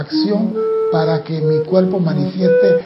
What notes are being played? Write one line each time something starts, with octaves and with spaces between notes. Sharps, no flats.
D#4
F#3
A4
A#4
F#4
F#3
B4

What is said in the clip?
acción para que mi cuerpo manifieste